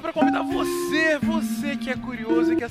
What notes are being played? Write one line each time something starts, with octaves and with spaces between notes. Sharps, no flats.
C#4
F4
A3 A#3
E4 F4